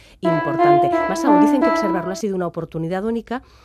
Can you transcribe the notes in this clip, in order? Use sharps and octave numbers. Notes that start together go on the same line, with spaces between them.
E4
F4
E4
D4
E4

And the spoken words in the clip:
importante. Más aún, dicen que observarlo ha sido una oportunidad única,